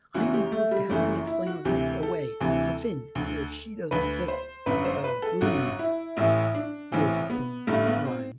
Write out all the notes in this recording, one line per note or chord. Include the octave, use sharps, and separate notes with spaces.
F#1 F#2 E3 F#4
G4
A3
G3
F#1 F#2 E3 A3
E4
F#4
D2 C3 E3 G4
A4
D2 C3 E3
D2 D3
D2 D3 B4
C5
G1 F#2 D3 B4
C5
B4
A4
G1 F#2 D3 F#4
E4
A1 A2 E3 E4
D4
A1 A2 E3 C4
B3
A1 G2 D3 A3
B3
C4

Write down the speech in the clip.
I need proof to help me explain all this away to Finn so that she doesn't just, well, leave. Rufus and Ryan